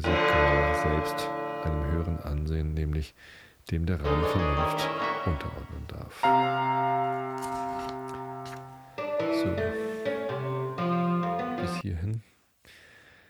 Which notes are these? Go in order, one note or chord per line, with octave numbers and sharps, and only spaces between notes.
A2 D3 F3
D3 F3 G#3 D#4 F4 A4
E3 D4 D#4 C#5 D#5 A5
G#4 D5
D#3 G3 E4
C#4 E4 A#4 D#5 E5
G3 A#3 C#4 F#4 C#5 E5
C3 F5 A#5
D4
E3
A3
C#4
C3
F3
F2
B3
F3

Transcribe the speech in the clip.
sie gar selbst einem höheren Ansehen, nämlich dem der reinen Vernunft, unterordnen darf. So, bis hierhin.